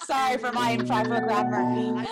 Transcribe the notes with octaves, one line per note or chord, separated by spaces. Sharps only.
A3 B6
A3
B2
B2
A3 A6
A3 F#5
B2 F#5
B2 A5
A3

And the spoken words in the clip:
Sorry for my improper grammar. I